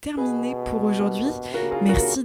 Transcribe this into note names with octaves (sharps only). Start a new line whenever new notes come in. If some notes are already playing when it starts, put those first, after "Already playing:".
B2 G#4 B4
C#3 F#4 A#4
F4 G#4
F#4 A#4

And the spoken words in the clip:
terminé pour aujourd'hui. Merci